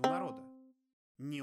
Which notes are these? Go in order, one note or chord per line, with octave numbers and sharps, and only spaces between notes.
C4